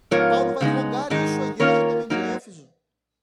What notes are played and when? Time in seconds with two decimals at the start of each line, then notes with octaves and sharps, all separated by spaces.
0.11 G#2 F3 B3 F4 A#4 C#5
0.61 C#3 G#3 B3 D#4
1.10 G#2 D#3 G#3 D#4
1.60 D#3 A#3 C#4 F4 A#4 C#5
2.10 G#2 F#3 A#3 D#4